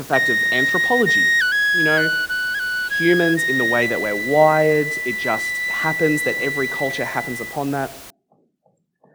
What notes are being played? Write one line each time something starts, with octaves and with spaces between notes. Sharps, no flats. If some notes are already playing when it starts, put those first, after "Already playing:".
A#6
A#6
F#6
G#6
F#6
F#6
G#6
F#6
G#6
A#6
B6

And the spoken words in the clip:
a fact of anthropology? You know, humans in the way that we're wired, it just happens that every culture happens upon that.